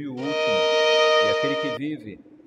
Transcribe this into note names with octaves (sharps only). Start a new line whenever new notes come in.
A#4 D#5